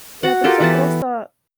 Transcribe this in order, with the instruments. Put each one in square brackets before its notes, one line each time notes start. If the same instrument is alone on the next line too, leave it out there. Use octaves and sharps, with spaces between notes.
[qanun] F#4 F#5
F4 G4 A4 A#4
E3 B3 A5